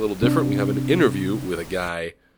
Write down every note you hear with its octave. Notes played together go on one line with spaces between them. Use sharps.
C3 C#4 D4